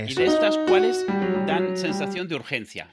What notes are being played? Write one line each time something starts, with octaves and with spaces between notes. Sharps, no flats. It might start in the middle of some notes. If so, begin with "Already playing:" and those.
F#4
D#4
F#4
G3
F#3
G3
F#3
G3